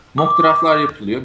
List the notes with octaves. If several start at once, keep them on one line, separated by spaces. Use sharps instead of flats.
D6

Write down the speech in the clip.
mock draftlar yapılıyor.